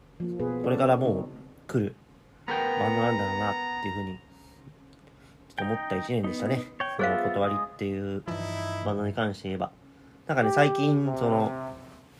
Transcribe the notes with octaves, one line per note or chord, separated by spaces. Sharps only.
F3 A#3
B2 B3 G#4 B4
C#4 F#4 A4 D5
C#3 C4 D#4
B3 A#4 G5 A#5
D#4 G5
B3 D#4
C#5 G5
B3 F4 G#4 C5 E5 F5
G#3 D#6
G2 E3 F3 D#4 E4
G4
C3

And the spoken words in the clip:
これからもう来るバンドなんだろうなっていうふうに、ちょっと思った一年でしたね。その断りっていうバンドに関して言えば。なんかね、最近、その、